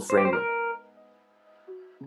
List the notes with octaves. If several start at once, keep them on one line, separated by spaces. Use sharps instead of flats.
C5
G4
C5
A#4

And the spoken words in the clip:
framework.